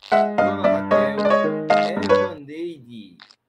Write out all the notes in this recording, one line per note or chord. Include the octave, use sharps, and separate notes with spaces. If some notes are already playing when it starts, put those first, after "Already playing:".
G#3 E5 F#5
G2 D#5 F5
G2 D5 E5
G#3 C#5 D#5
G#3
D5
C#5 D#5
D#3
G#3 D#5 F5
G2
B4 C#5